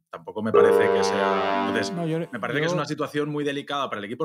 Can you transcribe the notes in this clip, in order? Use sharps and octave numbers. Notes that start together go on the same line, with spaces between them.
G2 G#4 A#4